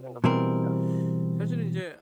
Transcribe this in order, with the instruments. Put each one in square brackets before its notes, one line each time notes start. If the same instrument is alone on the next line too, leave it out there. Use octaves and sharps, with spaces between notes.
[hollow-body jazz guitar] B2 E3 G3 C4 A#4